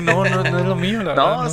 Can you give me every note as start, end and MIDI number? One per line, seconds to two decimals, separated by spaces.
0.02 1.06 48